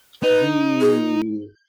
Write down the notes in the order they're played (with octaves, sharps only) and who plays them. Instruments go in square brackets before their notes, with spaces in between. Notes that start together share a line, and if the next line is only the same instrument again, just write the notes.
[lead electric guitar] D#4 [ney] B4
[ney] G#4